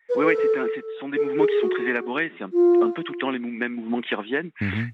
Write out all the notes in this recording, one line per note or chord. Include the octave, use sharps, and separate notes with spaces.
B4
B4
A4
A4
G#4
G#4
F#4
F4